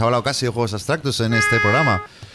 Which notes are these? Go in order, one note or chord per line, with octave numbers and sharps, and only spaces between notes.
G#4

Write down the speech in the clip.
hablado casi de juegos abstractos en este programa.